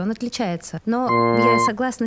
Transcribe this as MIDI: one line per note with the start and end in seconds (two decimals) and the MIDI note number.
1.09 1.66 46
1.09 1.67 84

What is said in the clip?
он отличается. Но я согласна